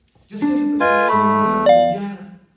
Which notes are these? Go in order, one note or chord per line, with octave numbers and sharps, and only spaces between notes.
D4
F4 B4 D#5 G#5
G#2 A3 B5
E2
D5 F5